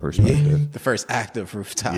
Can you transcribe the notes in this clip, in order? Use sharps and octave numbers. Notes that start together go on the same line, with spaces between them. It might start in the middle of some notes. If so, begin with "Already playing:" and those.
G#2
F#3
G2
D3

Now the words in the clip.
perspective. the first active rooftop.